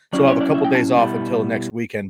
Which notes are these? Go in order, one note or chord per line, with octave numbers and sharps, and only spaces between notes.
F#3 C#4 E4 D5
C#5
D5
E5
G5
A5
B2 G3 B3 E4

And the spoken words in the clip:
So I have a couple days off until next weekend.